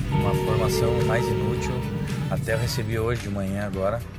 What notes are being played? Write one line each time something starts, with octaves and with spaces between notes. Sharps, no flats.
B2 G3 G#3 A#4 A5 C#7
A4 C7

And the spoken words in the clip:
E uma formação mais inútil, até eu recebi hoje de manhã agora,